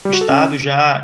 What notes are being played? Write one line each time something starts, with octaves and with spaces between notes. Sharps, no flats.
G3
F#4
A4
C#4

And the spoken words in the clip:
o Estado já